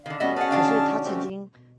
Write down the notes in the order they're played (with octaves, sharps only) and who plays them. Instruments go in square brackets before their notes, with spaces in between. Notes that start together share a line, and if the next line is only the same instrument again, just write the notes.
[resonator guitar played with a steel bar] D3 D#3 [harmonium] F5
[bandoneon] A2 G3 [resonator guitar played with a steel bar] B3 D#5 E5 [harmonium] C#4 F#4
[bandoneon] G#4 A5 F6 [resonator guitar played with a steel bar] B4 F#5
[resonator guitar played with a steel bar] D#3 D4 F5
[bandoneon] A3 C4 G4